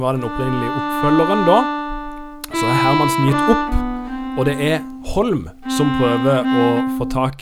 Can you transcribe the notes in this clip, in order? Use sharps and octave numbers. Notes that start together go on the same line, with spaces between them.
D4
E4
D4
B3
C4
C4
C4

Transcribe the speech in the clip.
var den opprinnelige oppfølgeren, da, så er Hermansen gitt opp. Og det er Holm som prøver å få tak